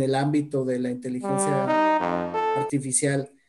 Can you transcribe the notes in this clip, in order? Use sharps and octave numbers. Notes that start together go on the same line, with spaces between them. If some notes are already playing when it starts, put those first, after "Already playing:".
G3
D#4
F2
A4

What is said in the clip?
el ámbito de la inteligencia artificial.